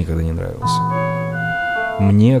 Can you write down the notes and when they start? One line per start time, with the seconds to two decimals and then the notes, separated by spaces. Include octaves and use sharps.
0.62 A#2 E3 B3
0.91 C#5
1.35 F5 F#6
1.75 A3